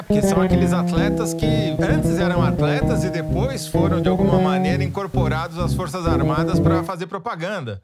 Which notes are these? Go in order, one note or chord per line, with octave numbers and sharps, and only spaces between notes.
G#3
G3
F#3
E2 C3 F3
C2 C3 E3
C#2 B2 D#3
E3
C2 A#2 D#3
E3
F3
C2 B2 F3
D3
C2 A#2 D#3
C#2 C3
F#2 D3 E3
E3
F#3
C#2 C#3 G3
F#3
F#2 C#3
C2 C3
C#2 B2
E2 C3 E3
D#3
E3
F#2 D3 E3
E3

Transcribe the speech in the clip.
Porque são aqueles atletas que antes eram atletas e depois foram, de alguma maneira, incorporados às Forças Armadas para fazer propaganda.